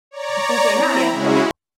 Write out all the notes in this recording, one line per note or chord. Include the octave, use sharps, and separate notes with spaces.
C#5 D5 A#5
C4 E4 A#5 B5
C#3 G#3 C#4 E4 F#4 G#4